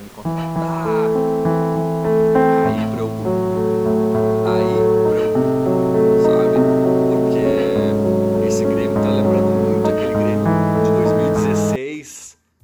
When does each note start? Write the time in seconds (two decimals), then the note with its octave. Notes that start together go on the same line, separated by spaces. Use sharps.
0.25 E3
0.56 E3
0.85 A3
1.15 C4
1.45 E3
1.75 E3
2.04 A3
2.35 C4
2.64 A2
2.96 A2
3.25 F#3
3.56 A3
3.85 A2
4.14 A2
4.46 F#3
4.75 A3
5.05 D#4
5.35 C3
5.66 F#3
5.94 A3
6.24 D#4
6.56 C3
6.84 F#3
7.15 A3
7.45 C#4
7.75 G#2
8.04 F#3
8.34 A3
8.65 C#4
8.96 G#2
9.25 F#3
9.54 A3
9.84 D#4
10.14 G#2
10.45 E3
10.75 A3
11.06 D#4
11.36 G#2